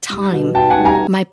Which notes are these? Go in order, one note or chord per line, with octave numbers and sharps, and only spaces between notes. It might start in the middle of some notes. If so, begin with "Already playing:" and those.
G3
B2
B2 G5 A5
F#5 G#5
G3
G#5 A#5